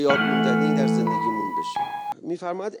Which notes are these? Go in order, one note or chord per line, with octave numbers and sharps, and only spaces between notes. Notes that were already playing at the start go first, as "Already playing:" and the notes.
E3 A3 F#5 F6
B5
G#5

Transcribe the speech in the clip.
یاد موندنی در زندگیمون بشه. میفرماد